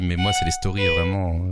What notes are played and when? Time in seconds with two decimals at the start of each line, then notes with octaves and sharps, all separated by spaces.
0.19 F#5
0.77 B4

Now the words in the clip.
Mais moi c'est les stories vraiment.